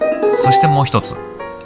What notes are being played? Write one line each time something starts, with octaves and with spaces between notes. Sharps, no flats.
D#5
E4
G#4
B4
G4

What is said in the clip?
そしてもう一つ。